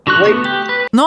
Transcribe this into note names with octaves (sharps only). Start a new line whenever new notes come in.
D3 F#4 C#6 F#6
A3 B3
G4
B4